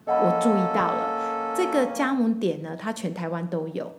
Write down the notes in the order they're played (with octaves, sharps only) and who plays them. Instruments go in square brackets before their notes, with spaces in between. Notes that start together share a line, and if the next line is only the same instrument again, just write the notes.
[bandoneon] A#3 C#4 [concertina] A4 [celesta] D#5 F#5 B5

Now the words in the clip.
我注意到了这个加盟点呢，它全台湾都有。